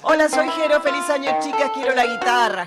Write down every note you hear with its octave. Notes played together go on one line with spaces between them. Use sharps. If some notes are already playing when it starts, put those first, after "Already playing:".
D#4
C4
E4
F4
D#3
A4
B3
F5
F#4